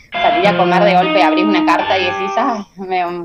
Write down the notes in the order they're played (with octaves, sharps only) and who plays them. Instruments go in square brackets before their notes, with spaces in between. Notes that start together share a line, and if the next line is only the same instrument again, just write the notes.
[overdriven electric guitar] E4 F5
F3
D#4
G4 A5